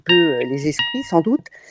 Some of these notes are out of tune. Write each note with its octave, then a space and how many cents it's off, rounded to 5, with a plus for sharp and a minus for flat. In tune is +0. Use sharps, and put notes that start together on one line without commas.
A#5 +0
A#5 +30